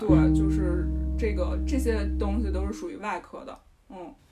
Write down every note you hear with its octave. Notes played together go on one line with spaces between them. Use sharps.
C2 D#3